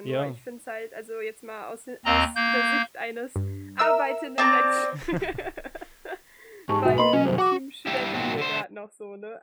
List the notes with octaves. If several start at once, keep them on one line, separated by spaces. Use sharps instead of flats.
D#2 C4 D#5 A#5
A#3 G6
G2
A#4 E5 E6
C4 D5 A5 A#5
G#2 G4 A5 C#6
B1 B2 E5
A#3 D#5 B5 C6
B2 F#3 C#4
C2 F#2 C5
F#4 F#5 D6
G3 D4 E4 G4
G#2 B2 F3 F#3 C4
D3 C5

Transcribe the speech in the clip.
Nur Ja. ich finde es halt, also jetzt mal aus, aus der Sicht eines arbeitenden Menschen. weil Team Studenten hier gerade noch so, ne?